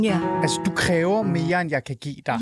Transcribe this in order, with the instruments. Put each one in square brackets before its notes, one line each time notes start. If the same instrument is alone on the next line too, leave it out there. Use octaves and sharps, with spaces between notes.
[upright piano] E3
F#3
E3
C#3